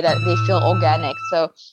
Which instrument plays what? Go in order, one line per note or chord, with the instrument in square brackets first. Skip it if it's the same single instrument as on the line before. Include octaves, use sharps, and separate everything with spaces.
[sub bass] A2 [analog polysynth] E6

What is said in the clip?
that they feel organic. So